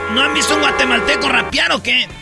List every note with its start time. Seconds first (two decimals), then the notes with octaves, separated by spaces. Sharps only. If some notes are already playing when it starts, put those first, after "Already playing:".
Already playing: E3 G#3 C#4
0.13 A4
0.49 E3 G#3 C#4 G4
0.61 F#4
0.74 G4
1.20 D#3 F#3 A#3 D#4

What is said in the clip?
¿No han visto un guatemalteco rapear o qué?